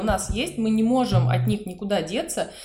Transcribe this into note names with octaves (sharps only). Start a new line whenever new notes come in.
D#3
D3
B2